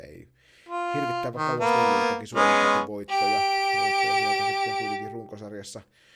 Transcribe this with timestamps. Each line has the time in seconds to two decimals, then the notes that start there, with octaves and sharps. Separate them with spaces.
0.69 F4
1.36 D#3
1.60 A#3 B3
2.35 G#3 B3 C#4
3.09 G4 D7